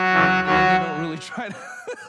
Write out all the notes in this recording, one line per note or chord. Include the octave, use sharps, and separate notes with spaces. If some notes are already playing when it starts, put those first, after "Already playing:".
Already playing: F#3 F#4
E2 C#3 E3
D#2 F#3 F#4